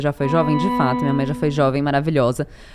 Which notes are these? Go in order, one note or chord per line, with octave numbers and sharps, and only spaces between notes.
B3 B5